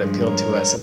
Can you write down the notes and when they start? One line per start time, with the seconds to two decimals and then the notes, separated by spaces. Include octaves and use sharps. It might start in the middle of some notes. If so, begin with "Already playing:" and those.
Already playing: G2 F3 G#3
0.25 A#4 C#5